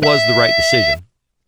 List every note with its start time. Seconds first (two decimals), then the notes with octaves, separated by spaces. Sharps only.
0.04 E5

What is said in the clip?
was the right decision.